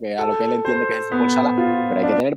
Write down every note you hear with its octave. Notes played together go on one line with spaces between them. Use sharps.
A4
C5
B3
F4
D4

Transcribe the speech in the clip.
que a lo que él entiende que es el fútbol sala, pero hay que tener